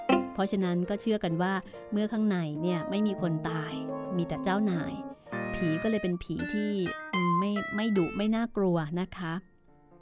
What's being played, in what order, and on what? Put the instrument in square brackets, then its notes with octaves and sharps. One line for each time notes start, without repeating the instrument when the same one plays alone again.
[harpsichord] C4 F4
[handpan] D#4
D#5
A3
D#3
A4
C4
C#5
C#5
C4
C#4
[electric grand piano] A#2 G3 A6 [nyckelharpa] D#5
[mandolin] D4
D#4
C6
E5
A4